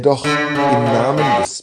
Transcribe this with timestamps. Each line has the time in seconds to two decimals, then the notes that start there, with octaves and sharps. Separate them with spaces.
0.24 D3
0.55 C#3
0.86 C3
1.17 A#2